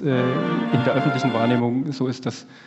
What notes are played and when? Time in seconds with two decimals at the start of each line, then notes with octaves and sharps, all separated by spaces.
0.12 F3 G#3 C4 D5
0.40 D#3 A#3 D4
0.68 D#3 A#3 D4 F5
0.96 D3 G3 C4 F5
1.24 G3 D4